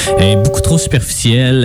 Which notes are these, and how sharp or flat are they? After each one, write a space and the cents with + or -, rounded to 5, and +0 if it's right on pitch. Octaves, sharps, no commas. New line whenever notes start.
G4 +0 D5 -45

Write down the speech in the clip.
Elle est beaucoup trop superficielle.